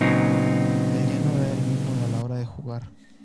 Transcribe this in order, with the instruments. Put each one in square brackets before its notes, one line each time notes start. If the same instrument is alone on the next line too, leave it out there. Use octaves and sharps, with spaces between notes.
[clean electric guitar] A#2 C#3 F#3 B3 C4 D#4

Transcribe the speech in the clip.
Él ya no era el mismo a la hora de jugar.